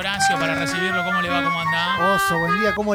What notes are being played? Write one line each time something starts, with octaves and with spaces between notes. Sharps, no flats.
G5
C#4
F#4
F5
D5
C#4
C#6
A#5
C5
G4
A#5
G#4